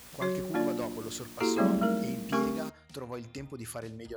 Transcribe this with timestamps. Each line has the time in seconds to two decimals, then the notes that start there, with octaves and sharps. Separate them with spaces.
0.20 F#3 F#4 C#5
0.54 A#3 D4 F4 D5
1.40 A#3 E4 F#4 G4 A4 A#5
1.57 F#3 G3 A3 C4 E4 G#4
1.82 A3 D#4 A#4
2.32 A3 C4 G4 A#4 G#5 C#6